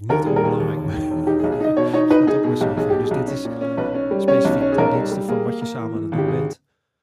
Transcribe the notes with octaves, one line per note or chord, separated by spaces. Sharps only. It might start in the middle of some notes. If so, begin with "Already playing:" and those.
D#2 A#4
G3 G#4
A#4
D#2 G#4
D#2
E1
D#3
E1
D#4 G4
G#4
B1
G#4
D#4 D#5
B2 C#5
D#4 C#5
D#4 B4
D#4 G#4
B2 G#4
B1 G4
B1 G#4
B2 G4
G#4
B1
C#4
A#2
C#4
B1 B4
C#4
G3
C#4 C#5
B1
C#4
G#4
B1 A#4
G3
G3
A#3 G#4
A#3
A#3
E3
E3
G#1
G4
G#4